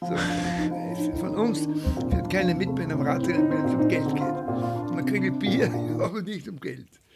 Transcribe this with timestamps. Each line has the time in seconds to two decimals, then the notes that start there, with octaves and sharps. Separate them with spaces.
0.02 F3
0.16 D4
0.29 F3
0.44 F3
0.58 D#4
0.71 F3
0.85 A2
0.99 D#4
1.14 A2
1.27 D#3
1.41 D4
1.55 D#3
1.69 D#4
1.84 C4
1.97 A#2
2.11 F4
2.24 D4
2.39 F3
2.53 C3
2.67 A3
2.81 C3
2.94 A2
3.08 C4
3.23 A2
3.36 D#4
3.50 C4
3.64 A#2
3.79 D#4
3.93 C4
4.06 D3
4.21 F4
4.34 C4
4.48 A#2
4.62 F4
4.76 D4
4.90 C3
5.03 C3
5.18 D4
5.31 C3
5.46 A#2
5.59 D4
5.74 A#2
5.88 D#3